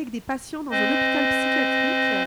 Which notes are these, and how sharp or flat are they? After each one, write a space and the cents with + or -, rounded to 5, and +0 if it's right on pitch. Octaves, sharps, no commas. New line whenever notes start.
C4 +30 C5 -35 D#5 +0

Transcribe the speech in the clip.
avec des patients dans un hôpital psychiatrique